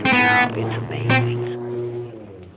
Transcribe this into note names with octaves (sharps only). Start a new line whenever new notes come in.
C4
B3
C4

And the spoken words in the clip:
now, it's amazing.